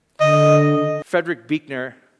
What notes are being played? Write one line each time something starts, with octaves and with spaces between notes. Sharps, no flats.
D3 D#5